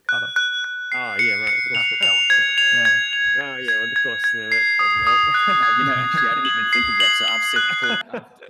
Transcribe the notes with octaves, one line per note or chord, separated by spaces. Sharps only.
F#6
F#6
F#6
C7
C#7
C#7
F7
F7
G#6
F7
G#6
F7
G#6
G#6
G#6
G#6
C7
D#6
D#6
F#6
G#6
G#6
G#6
F#7
C7
F#7
F#7
F#6
F#6